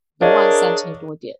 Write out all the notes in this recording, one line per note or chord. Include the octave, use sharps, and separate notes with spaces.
D4 G#4 A#4 C#5 D#5 F5